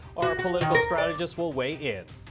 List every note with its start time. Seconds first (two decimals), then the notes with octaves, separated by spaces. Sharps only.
0.22 F#4
0.39 F#4
0.61 D#3
0.75 A#4
0.98 D5